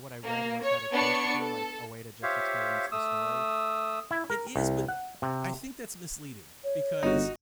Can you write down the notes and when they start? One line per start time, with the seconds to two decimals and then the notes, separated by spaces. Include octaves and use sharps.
0.24 A#3
0.62 C#5
0.91 B3 D4 C#5 C#6 C#7
1.38 A4
2.23 F4 G4 C5 C#5 E5 F5
2.92 A3 D#6 E6
4.11 E4
4.30 A#4
4.56 C2
4.89 F#5
5.22 C3
6.64 C#5
7.03 G1 D#4 F#4